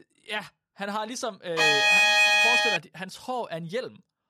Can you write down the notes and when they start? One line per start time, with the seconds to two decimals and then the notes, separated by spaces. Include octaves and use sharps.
1.58 D#5 G#5